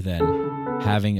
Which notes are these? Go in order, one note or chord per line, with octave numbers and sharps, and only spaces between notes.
C#3 A4
C#3
B3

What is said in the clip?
than having